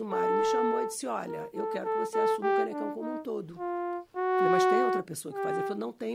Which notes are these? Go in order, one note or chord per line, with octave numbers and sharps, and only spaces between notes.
A4
A#4
A4
A4
A4
G4
D4
D#4
F4
F#4
G4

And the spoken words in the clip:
o Mário me chamou e disse, olha, eu quero que você assuma o Canecão como um todo. Eu falei, mas tem outra pessoa que faz? Ele falou, não tem